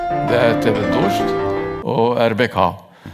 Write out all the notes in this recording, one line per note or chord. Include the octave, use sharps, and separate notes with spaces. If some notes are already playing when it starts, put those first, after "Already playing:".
Already playing: F4
D3 F3
G2 E4
D4
D3 F3
C4
A2 B3
C4
E3 D4
E4
A2 F4
E3 G4
G2
E3